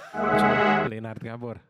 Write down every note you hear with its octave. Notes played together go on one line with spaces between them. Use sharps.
D#2 G#3 G#4 E5 F#5